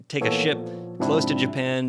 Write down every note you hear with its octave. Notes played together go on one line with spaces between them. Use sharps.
A#2 E3 A#3 B3 A4 C#5
A#2 F3
G#2 C3 F3 C4 D4 E4